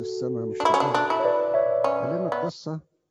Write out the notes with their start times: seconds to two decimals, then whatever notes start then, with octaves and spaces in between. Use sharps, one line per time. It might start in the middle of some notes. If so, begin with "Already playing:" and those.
Already playing: F#4 A4
0.60 D4
0.65 E4
0.74 C#4
0.80 D4
0.94 D4
1.10 E4
1.20 C#5
1.24 B4 D5
1.54 C#5 E5
1.84 C#4
2.32 B3